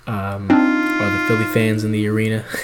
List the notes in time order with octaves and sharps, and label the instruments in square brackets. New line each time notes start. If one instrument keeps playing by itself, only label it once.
[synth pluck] C4 D4 [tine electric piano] D#4 [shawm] F4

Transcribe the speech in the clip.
um, are the Philly fans in the arena